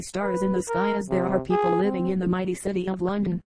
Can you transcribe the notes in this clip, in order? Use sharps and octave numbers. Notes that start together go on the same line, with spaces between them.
B4
A#4
C3
G#4
C4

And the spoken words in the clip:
stars in the sky as there are people living in the mighty city of London,